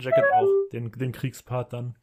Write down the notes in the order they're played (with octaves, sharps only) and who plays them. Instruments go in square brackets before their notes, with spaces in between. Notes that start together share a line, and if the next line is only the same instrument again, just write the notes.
[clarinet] E5
C#5
F#5
G4